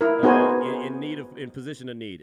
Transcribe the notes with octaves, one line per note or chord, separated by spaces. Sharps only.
E4 A#4
B3 D#4 F#4 G#4 C5 G#5